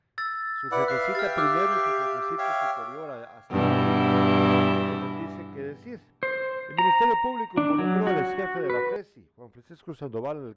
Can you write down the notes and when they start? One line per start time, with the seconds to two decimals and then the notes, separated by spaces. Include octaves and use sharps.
0.18 E6 A6
0.71 E4 B4 D5 F#5
0.88 E5 F5 F#6 C7
1.15 G4 F6 A6
1.38 D6 E6 F#6
2.38 C#5 E5 F5 G5
3.50 G2 B2 E3
6.23 C5
6.79 A#5
7.57 D4
7.79 F#3
8.07 F#4
8.70 B4